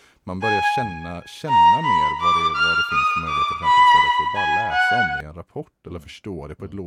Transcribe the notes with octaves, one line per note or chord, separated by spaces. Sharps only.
G#5
A#5
B5
D6
F6
D#6
D6
B5
G#5
F#5